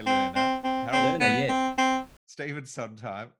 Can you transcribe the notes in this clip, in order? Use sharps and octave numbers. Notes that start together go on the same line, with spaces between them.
C4
C4
C4
C4
B3
C4
C4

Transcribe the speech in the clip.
Lerner, Harold Lerner, Prince, yes. Stephen Sondheim.